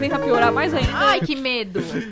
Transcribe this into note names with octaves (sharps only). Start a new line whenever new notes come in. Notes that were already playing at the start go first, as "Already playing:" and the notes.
D#3 C#5
A#4
G#4
G#2 A#4
G#1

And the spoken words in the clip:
vem vai piorar mais ainda. Ai, que medo.